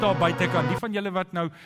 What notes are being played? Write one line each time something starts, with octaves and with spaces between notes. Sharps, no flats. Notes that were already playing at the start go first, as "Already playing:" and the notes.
Already playing: B2 C#4
A#3
B2 A#3
C#4
B3
A#3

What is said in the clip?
daar buitekant. Die van julle wat nou